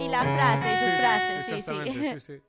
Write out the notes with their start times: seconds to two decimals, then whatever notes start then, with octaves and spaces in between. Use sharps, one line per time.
0.20 C#3
0.65 F#4